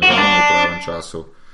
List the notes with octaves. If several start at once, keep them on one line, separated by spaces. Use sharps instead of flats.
F#4
A#3
D4